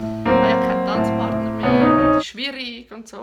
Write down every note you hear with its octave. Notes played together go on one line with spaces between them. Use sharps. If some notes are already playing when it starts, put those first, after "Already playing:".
Already playing: A2
F#3 A#3 C4
F#3
A2
A2
C3 B3 C#4
C#4 D#4
C3 C#4 D#4